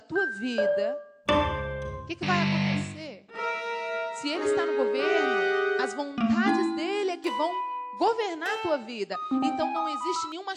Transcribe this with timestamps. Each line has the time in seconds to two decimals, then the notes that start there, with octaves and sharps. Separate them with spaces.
0.16 G6
0.58 D5
1.29 C#2 D4 C5 C6 D6
2.23 G2 D3
3.33 A#4 E5
4.33 C#4 D#4 G#4
4.98 G4 G#4 D#5 F#5
6.18 A3 A#3
6.46 C#4 E4 G5
7.24 B4 B5
8.46 A4 G5
9.13 D#6
9.31 C4
9.42 G5
9.62 G#5
9.76 D#6
10.01 B5
10.16 E6